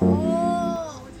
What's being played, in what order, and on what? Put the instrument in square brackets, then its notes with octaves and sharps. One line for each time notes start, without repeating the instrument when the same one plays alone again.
[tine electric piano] F#2 [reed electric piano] F#3 A3 C#4 F4